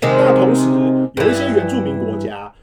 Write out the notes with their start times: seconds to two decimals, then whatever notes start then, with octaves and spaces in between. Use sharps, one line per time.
0.02 C3 D#3 G#3
1.17 G2 E3